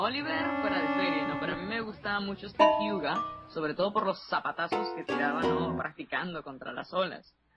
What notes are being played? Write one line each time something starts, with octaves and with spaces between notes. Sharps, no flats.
C#4 D4
D#4 D#5 E5 A5 B5 C6
D6
F4 A4 B4 F#5 A#5
B3 C#4 D4 G4 C#5
E2 F3 C4 F#4 A#4 B5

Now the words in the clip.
Oliver fuera de serie, ¿no? Pero a mí me gustaba mucho Steve Huga, sobre todo por los zapatazos que tiraba, ¿no? Practicando contra las olas.